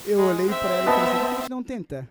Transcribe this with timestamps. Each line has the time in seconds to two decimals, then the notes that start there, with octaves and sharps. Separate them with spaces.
0.17 G#3
0.49 C4 E5
0.86 B3 D#5 A5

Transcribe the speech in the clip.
eu olhei pra ela e falei assim, por que, que a gente não tenta?